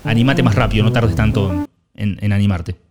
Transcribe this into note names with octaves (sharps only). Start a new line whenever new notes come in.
D3
A2
F3
G2
F1
B2
E2
C#2
C3
D4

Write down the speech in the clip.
anímate más rápido, no tardes tanto en, en animarte.